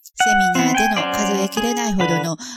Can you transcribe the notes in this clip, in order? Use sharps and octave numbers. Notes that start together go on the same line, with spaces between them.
F#5
B3 C4
G5 G#5
F#3 C#4 C5 D5
G#4
D3 B4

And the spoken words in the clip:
セミナーでの数えきれないほどの、